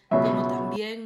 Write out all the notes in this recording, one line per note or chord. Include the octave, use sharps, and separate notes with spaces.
C#2 B2 F#3 E5